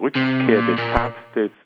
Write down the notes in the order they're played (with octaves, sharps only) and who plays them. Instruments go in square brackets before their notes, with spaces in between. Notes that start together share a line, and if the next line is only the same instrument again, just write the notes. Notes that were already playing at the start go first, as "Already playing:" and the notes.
[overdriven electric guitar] C3
A#2
A#2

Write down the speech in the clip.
Rückkehr des Papstes